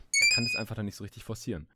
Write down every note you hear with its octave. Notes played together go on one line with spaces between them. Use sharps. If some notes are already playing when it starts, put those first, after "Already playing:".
C#7
D7
D#7